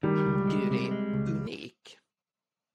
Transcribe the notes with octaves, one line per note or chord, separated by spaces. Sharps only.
D#3 G3
C#2
G#3
C3
G#3
C#2